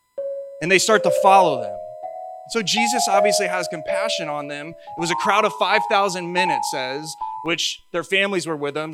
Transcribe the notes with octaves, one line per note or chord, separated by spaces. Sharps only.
C#5
C5
C5 D5
C#5 D#5
D#5 F5
E5 F#5
F#5 G#5
F5 G5
D#5 F5
D5 E5
G#5
G5 A5
A#5 C6
A5 B5
G#5 A#5
A5
G#5 A#5
A5 B5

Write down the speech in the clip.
and they start to follow them. So Jesus obviously has compassion on them. It was a crowd of 5,000 men, it says, which their families were with them.